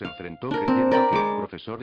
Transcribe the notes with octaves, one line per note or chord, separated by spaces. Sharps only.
F5
D4 A#4
C4
A#4 D5 G5 B5
G#3 D6